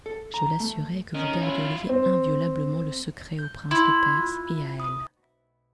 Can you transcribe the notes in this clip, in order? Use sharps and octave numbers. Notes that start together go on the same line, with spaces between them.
A4
A#5
A3
C#4 D#4 A#4
E4 F4
C4
G6
E4 C6
F4
D#6